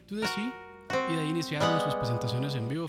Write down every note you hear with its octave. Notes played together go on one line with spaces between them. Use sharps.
F#4 A#4
C4 F#4
G3 G#3 B3 F#5